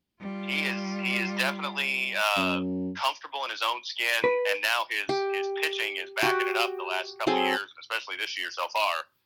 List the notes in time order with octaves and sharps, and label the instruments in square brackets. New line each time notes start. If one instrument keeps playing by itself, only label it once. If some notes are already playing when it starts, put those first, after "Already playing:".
[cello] G3 F4
[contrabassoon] F#2
[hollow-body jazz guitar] B4
[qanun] G4
F#4 G4
F#3 C4 G#4 A4